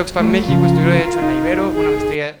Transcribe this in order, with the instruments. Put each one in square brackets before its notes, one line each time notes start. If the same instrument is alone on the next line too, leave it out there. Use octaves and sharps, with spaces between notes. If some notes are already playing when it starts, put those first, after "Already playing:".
[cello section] F#3 G3 A3
[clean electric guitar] C#3 F3 [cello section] F4 A#4
[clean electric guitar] D#4
[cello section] G#4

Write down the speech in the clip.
Oxfam México, estudió Derecho en la Ibero, una maestría